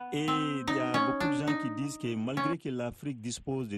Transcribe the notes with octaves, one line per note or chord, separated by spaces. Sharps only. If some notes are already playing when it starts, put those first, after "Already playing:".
Already playing: B3
C4
D#4
C#4
D4
D#4
C#4